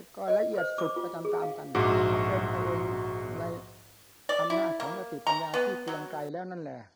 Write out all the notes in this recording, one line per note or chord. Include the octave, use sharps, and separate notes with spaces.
D#5
C5
D6
F4
G#4
F5
A#1 G#2 F#4 D6
D5
E4
A#3
A#5
B3
F#3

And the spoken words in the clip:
ก็ละเอียดสุดไปตามๆกันหากเป็นไปเองในอำนาจของสติปัญญาที่เกรียงไกลแล้วนั่นแหละ